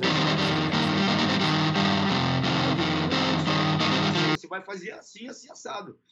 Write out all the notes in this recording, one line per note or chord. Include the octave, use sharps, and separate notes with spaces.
F2 G3 C4
D#3
G3 C4
G3 C4
F2 D#3 G3
G2 D#3 A#3
G3
G2 D#3 A#3
A#3 D#4
G3 C4
G2 D#3 G3
G2 D#3 G3
F2 C3
F2 C3 D#3
F2 D#3
F2 D#3 G3 C4
G2 D#3
G2 D#3 A#3 D#4
G3 C4
G3
D#3 F3